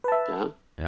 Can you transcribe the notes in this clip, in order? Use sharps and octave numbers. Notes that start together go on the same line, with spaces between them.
B4 E5 A5